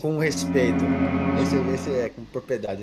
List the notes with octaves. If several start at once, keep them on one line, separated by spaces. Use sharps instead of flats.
F2 C#3 F#3 A3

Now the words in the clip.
com, com respeito. Esse, esse é com propriedade.